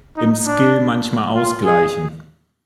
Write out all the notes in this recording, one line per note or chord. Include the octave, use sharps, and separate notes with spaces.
D#4
D4
F4
G#4